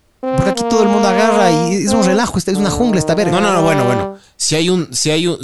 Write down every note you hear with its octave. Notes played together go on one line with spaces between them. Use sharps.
C4
A#3
C4
D3
D#3
F3
G3